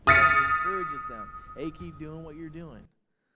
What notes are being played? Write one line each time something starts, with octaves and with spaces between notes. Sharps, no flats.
D#6 F6 A6 B6 C#7